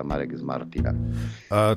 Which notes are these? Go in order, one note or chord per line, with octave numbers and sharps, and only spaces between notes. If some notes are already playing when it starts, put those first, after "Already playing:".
E3 B3
A1 D#2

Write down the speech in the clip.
Marek z Martina. A